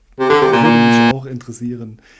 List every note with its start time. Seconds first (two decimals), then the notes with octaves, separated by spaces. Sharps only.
0.20 C3
0.29 D3
0.41 C3
0.52 A#2
0.64 A#2